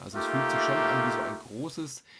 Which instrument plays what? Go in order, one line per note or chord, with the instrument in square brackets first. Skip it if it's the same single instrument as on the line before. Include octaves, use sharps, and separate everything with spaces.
[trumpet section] A3 A#3 D#4 F4 G4 E5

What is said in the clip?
Also es fühlt sich schon an wie so ein großes